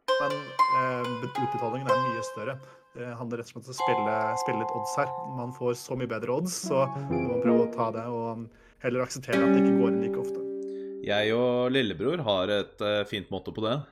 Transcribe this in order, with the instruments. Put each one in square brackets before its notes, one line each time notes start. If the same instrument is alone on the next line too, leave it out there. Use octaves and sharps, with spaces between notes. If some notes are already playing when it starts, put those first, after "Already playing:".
[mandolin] C5
D5
C6
B4
G#4
C5
[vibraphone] C5 F#5 G#5 A5 C6
[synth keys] F#3 E4
G#5 C#6
C#3
F#2 E3 C4 F4 G#4 D7
B4
A#3 F4 G#4 A#4 D#5 A#5
[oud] G3 C#4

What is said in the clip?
men eh, utbetalingen er mye større. Det handler rett og slett om å spille, spille, litt odds her. Når man får så mye bedre odds, så må man prøve å ta det og heller akseptere at det ikke går inn like ofte. Jeg og lillebror har et uh, fint motto på det.